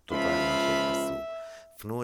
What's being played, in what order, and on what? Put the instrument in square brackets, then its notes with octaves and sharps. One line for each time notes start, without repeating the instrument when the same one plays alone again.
[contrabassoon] C#2 [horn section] F3 F5 B5 [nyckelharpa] E5